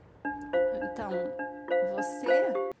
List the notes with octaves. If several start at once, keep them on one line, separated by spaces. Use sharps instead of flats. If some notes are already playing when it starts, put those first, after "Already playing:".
D4
F4 C5 F5
D4
F4 C5 F5
D4
F4 C5 F5
D4
F4 C5 F5
G4